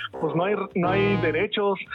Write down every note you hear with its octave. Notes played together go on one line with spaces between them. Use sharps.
C2
A#1 A#2 D#3 G#3 B3 D#4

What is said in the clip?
pues no hay, no hay derechos,